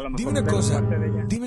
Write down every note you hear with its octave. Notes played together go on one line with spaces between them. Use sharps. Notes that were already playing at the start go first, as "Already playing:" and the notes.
F#1 A2 G3 G#3